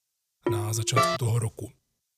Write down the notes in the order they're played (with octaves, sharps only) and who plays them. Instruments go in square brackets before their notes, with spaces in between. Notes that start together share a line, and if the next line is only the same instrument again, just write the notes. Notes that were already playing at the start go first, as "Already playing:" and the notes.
[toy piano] F4
[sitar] F3 E5 [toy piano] G#4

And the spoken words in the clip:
na začátku toho roku.